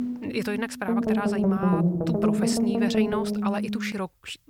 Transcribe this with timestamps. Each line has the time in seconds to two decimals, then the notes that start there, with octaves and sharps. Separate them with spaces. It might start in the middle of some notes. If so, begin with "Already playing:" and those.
Already playing: B3
0.88 A#3
1.07 A3
1.26 G#3
1.44 G3
1.63 F#3
1.73 E3
1.82 F3
2.00 E3
2.14 G#3
2.23 A3
2.28 G#3
2.43 A#3
2.57 A#3
2.75 A#3
2.94 A3
3.12 G#3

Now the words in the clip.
je to jednak zpráva, která zajímá tu profesní veřejnost, ale i tu, širok,